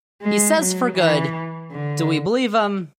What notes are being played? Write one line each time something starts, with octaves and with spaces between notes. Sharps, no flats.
G#3
F#3
E3
D3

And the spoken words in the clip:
He says for good. Do we believe him?